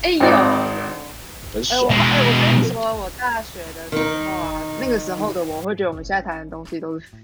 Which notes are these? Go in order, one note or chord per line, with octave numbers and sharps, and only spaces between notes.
G#1 C4 D#4 D5
B2 G#3
D#3 D#4